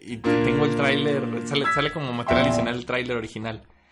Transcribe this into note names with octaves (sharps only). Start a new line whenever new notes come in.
A#2 A#3 D4
E6 G#6 B6
A#1 E2 E5 G5 C6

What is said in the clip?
Y, y tengo el tráiler... Sale, sale como material adicional el tráiler original.